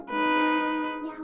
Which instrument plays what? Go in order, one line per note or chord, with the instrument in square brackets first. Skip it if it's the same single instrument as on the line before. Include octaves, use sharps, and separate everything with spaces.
[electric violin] D#4 B4